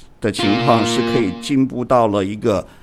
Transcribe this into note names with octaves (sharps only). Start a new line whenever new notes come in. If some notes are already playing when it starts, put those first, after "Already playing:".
A#3 F4